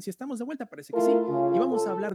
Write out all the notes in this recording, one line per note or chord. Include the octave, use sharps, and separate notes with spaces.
A3 E4 F4 A4 A#4
C#3 F4
A4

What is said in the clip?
si estamos de vuelta, parece que sí. Y vamos a hablar